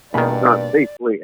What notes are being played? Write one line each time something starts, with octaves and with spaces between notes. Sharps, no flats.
E2 G2 B2 D#3 A#3 D5 B5